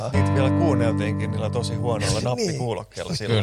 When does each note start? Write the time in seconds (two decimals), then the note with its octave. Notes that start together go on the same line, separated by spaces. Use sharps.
0.14 G2 D3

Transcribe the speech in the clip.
sit niitä vielä kuunneltiinkin niillä tosi huonoilla Niin. nappikuulokkeilla silloin.